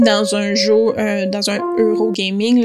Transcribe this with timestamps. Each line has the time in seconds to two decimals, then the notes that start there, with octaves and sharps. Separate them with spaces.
0.02 C#5
1.59 F4